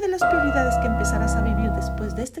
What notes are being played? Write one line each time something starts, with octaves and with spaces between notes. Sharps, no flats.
C2 E3 E5 F5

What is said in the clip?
de las prioridades que empezarás a vivir después de esta